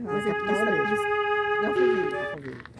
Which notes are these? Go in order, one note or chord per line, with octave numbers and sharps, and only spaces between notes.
G#4
F#4
D5